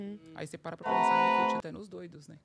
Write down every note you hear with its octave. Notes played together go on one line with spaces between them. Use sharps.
C3 A3 B4 F#5 A#5